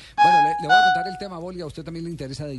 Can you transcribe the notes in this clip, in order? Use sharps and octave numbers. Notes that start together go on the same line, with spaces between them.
G#5
F#5